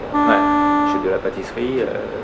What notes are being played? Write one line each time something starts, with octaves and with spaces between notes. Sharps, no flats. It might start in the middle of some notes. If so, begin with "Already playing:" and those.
D4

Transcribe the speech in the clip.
Ouais. achètent de la pâtisserie.